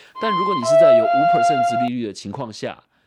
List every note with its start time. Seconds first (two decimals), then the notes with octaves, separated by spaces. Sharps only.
0.18 C6
0.65 E5
1.03 F5